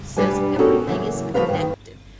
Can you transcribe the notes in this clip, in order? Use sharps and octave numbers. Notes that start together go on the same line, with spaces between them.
G2 G3 D4 B4 D5 G#5
B3 C#4 F#4 G4 A4 A#4
C#3 E3 F#3 A#3
F3 A#3 F#4 A#4 B4 F5
G2 D#3